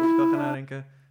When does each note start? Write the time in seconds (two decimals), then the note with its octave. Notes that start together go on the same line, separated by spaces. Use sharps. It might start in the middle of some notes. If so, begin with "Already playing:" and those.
Already playing: E4
0.35 D4